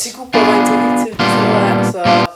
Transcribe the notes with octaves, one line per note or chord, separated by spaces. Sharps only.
B3 D4 F4 G#4
A#2 G3 B3 D4 F4
A#2 G3 B3 D4 F4